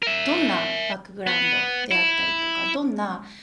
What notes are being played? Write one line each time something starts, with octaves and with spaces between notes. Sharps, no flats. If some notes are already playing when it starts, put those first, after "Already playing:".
A#4 E5
B3
E4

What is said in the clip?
どんなバックグラウンドであったりとかどんな、